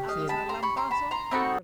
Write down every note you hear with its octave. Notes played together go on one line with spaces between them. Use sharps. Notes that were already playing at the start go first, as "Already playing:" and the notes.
Already playing: C#4 G4
D#5 F5
A5 B5
A#5 C6
B5 C#6
A#5 C6
A5 B5
A#5 C6
C4 D#4 F#4 A4 B5 C#6